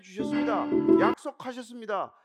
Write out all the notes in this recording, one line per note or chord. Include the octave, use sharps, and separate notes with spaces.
D4
E4
E4